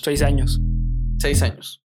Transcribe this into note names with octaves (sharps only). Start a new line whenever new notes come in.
E1 G#3
F2 A3